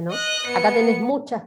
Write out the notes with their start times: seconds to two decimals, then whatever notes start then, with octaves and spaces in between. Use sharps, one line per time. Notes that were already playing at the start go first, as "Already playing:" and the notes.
0.11 D#5 F#6
0.46 B3 C#7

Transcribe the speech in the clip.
¿no? Acá tenés muchas